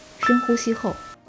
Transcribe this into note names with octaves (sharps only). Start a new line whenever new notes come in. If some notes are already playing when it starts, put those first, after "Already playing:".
E6 A6